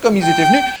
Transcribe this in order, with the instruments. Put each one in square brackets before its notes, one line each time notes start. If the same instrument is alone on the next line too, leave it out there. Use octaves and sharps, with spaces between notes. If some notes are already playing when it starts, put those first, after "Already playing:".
[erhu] G5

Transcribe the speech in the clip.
comme ils étaient venus,